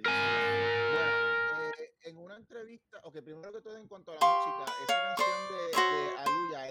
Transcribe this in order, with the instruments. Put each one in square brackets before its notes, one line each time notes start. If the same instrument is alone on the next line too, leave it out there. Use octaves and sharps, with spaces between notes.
[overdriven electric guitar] A#4 G#5
[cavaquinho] G4 F5 C6 C#6
B4
C#5 F5
C5 D5 C#6
F#4 C5 C#5 E5
C5